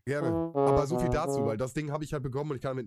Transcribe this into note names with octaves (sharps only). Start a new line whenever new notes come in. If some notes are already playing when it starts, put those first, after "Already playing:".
E3
C#3
B2
C#3